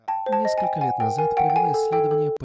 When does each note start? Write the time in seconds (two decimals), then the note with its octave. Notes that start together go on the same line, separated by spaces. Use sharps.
0.08 G5 A5
0.26 C5
0.33 A5
0.45 D#5
0.58 G#5
0.64 G5
0.81 F#5 G#5
1.00 A#4 G5
1.19 A#4 G#5
1.37 F#5 G5
1.50 G5
1.56 A4 G#5
1.74 A4
1.93 A4 G5
2.11 A4